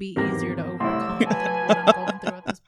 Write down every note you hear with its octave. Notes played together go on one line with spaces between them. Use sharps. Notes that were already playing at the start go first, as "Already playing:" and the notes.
G#1 E2 A#3 G4 A#4 A#6
C2 A2 E4 C6 E6
B4 G#5 A5